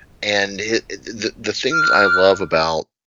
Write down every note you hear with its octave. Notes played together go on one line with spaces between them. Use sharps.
D6 F6 F#6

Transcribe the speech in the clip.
and it, the the thing that I love about